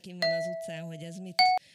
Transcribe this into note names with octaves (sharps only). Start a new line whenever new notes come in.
E5
F#5